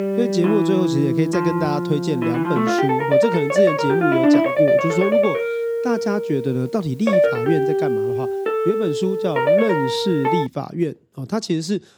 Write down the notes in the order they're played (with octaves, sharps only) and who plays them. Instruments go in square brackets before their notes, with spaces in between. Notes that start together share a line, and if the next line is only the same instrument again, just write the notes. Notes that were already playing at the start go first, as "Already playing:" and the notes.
Already playing: [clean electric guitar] G3
E3
F3
E3
E3
F3
A3
F4
G4
A4
A#4
D5
A#4
A4
C#5
D5
C#5
A#4
G4
F4
E4
D4
E4
C#5
D5
D5
C#5
A4
C#5
D5
C#5
A#4
C#5
D5
A#4
A4
G4
A4
A#4
D5
C#5
A#4
A4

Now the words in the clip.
所以节目最后其实也可以再跟大家推荐两本书哦，这可能之前节目有讲过，就是说如果大家觉得呢，到底立法院在干嘛的话，有一本书叫《认识立法院》哦，它其实是